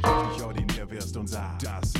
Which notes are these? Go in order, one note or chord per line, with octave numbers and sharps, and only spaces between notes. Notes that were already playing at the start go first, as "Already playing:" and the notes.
D#3 A#3 D#4